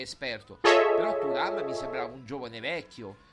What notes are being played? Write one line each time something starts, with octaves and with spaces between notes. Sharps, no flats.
F4 G#4 A4 C#5 D#5 E5